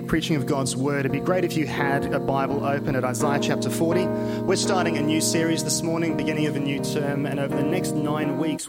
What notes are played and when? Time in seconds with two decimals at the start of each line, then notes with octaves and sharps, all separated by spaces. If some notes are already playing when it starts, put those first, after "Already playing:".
Already playing: C3 F3 A#3
0.34 C3 F3 A#3
1.05 C3 F3 A#3
1.76 C3 F3 A#3
2.48 A#2 G#3 D#4
3.20 A#2 G#3 D#4
3.92 A#2 G#3 D#4
4.63 A#2 G#3 D#4
5.34 C3 D#3 G3 A#3 D#4
6.06 C3 D#3 G3 A#3 D#4
6.78 C3 D#3 G3 A#3 D#4
7.49 C3 D#3 G3 A#3 D#4
8.22 F3 C4 D#4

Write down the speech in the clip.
preaching of God's word. It'd be great if you had a Bible open at Isaiah chapter 40. We're starting a new series this morning, beginning of a new term, and over the next nine weeks,